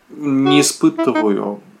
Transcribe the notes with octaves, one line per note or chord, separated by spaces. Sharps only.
F#4
E4
D#4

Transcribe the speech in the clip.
Не испытываю